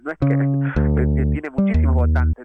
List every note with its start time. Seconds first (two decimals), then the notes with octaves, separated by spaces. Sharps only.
0.22 C#3
0.76 D2
1.58 G3
1.74 D#2